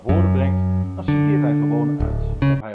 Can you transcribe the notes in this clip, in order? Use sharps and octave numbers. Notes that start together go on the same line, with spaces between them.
F#2
D3
D1
C#3